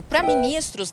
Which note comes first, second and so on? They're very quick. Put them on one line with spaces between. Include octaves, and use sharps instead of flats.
E5 G5 B4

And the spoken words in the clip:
para ministros